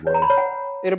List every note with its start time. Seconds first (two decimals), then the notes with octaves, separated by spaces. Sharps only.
0.07 C#5
0.14 A#5
0.22 B5
0.30 C#5
0.37 F#5